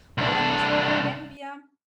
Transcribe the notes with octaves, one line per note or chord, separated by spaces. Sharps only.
C2 D4